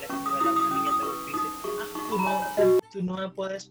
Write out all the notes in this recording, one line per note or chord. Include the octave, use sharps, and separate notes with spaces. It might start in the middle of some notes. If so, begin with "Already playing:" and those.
Already playing: B4
C#4 C#6
D#6
E4 D#6
D#6
C#4 D#6
D#6
B4 C#6
D#4 D#6
G#4 C#6
D#4 C#6
C#6
B5
A#5
C#5 G#5
C#5
F#4 D#5